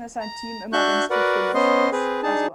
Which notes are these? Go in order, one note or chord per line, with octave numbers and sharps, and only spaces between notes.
A#5
D4 F#4 E5 C#6 F#6 G6
F#4 A#4 B4 D5 F#5
B3 C#4 C5 D#5 C6
C4 G#4 B4
D4 D#4 G#4 A5